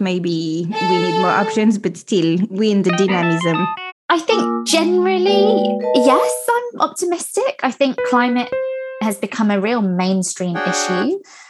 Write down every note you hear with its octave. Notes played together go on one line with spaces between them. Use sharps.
A4
D#5 G5
A#3 B3 D4 D5
E5 A5
C6
A5 D#6
F#4
A#3 F4 A#4 G#5 D6 E6
G#3
G#3 A#3 F#4 B4 D5 G5
A#4 B4 D#5 A5
B4
C5
D4 F#4 G#4 C#5 F#5 G5